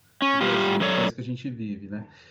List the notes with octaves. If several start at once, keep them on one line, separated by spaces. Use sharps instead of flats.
C#4
G3 F4 G4
F#2 F#3 A4 C#5 D5